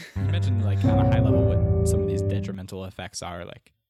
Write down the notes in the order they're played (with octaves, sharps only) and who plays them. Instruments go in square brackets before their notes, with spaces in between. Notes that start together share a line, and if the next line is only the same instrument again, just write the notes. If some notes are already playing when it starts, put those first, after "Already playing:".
[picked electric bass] G2
[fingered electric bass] C2 A#2 E3 [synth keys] C4 C#5 F#5
[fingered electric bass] A1 E2 [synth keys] G4 D5
[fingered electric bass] G2